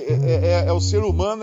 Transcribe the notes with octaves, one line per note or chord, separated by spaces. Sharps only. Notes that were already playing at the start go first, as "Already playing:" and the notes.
B2
C#3
B2
F#2
E2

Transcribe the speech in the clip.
é, é, é, o ser humano